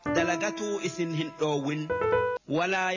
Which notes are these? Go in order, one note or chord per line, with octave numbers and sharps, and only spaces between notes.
D4
E4
B4
A4
B4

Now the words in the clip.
dalagatuu isin hin dhoowwin walaa